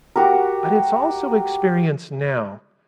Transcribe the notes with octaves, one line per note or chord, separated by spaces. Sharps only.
F#4 G4 A#4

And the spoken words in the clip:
But it's also experienced now